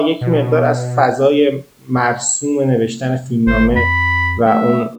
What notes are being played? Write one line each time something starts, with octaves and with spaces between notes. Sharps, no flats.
B2
G#1 C5
F2 B5
A3 E5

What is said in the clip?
یک مقدار از فضای مرسوم نوشتن فیلمنامه و اون